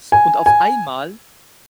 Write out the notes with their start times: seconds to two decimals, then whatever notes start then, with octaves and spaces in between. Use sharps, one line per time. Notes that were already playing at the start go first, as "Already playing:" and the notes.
0.12 G#5
0.46 G#5